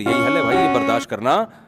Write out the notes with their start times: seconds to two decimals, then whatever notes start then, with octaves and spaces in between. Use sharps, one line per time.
0.06 C#4 F4
0.51 C#4 F#4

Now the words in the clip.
یہی حل ہے بھائی یہ برداشت کرنا